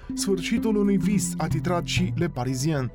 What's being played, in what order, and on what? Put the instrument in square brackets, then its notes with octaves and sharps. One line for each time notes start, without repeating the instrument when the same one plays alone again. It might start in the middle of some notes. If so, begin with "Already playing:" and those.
[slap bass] C4
C4
F3
C3
A#2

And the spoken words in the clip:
Sfârșitul unui vis a titrat și Le Parisien.